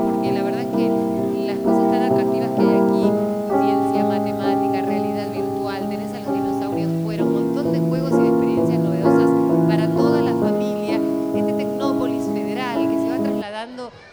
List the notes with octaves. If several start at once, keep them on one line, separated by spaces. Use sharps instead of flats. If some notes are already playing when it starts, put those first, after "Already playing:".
Already playing: C3 G3 A#3 E4 G4
C3
G3 A#3 E4 G4
C3
G3 A#3 E4 G4
C3
G3 A#3 E4 G4
G#3
C#4 G4
G#3
C#4 G4
G#3
C#4 G4
G#3
C#4 G4
E3
A#3 C#4 F4
E3
A#3 C#4 F4
E3
A#3 C#4 F4
E3
A#3 C#4 F4
G#3
C#4 E4
G#3
C#4 E4
G#3
C#4 E4
G#3